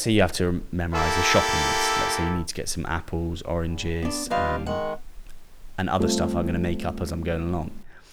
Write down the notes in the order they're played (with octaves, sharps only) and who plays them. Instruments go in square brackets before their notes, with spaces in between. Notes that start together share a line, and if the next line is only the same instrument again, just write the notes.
[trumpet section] A#3 E4 G4 A4
[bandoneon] E2
[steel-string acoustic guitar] B3 D4
[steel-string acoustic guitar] D3 G3 F5 [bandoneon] F4 B4 D#5
[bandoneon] D#3 G#3 [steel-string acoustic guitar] F#5
[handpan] G3 A3 C4 F4 A4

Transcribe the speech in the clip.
say you have to memorize a shopping list. Let's say you need to get some apples, oranges, um, and other stuff I'm going to make up as I'm going along.